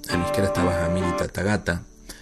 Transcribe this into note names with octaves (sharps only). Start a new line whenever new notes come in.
D3 G3 C4 F4
D3 G3 C4 F4
G3 D4 F4